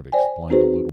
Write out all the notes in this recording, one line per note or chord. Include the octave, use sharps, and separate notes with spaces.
C5 D5 G5 G#5
C4 D#4 F#4 G#4 B4 C5